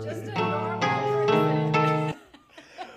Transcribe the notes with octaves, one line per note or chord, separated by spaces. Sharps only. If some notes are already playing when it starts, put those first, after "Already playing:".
Already playing: A2
F#3 A3
C3 G#4
D#3 A3
D#3 A4